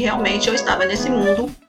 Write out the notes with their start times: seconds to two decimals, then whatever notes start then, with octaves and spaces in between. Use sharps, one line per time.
0.15 D2 C#3 G#3 B3
0.53 D2 C#3 G#3 B3 C#5
0.66 B4
0.79 C#5
0.92 G#2 E3 B3
1.24 D5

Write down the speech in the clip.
realmente eu estava nesse mundo